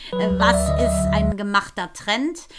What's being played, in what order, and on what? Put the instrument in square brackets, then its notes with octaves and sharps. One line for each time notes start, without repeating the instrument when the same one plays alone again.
[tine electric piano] F#3 B4
D2
D5
D2 E5
D3 D#5
E5
F#3
D2